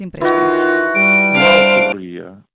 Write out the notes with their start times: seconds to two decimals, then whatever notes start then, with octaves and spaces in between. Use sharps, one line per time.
0.21 D#3 E3 F4 F#4
0.95 G3 D7
1.34 D4 C5 F5